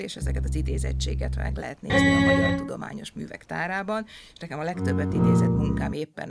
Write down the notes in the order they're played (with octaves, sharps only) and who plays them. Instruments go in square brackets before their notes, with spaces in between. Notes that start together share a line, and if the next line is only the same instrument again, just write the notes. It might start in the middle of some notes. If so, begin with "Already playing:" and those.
[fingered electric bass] C2
[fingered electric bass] G#1 F2 [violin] C#4 B6
[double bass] F#2
F1 A#2
C#2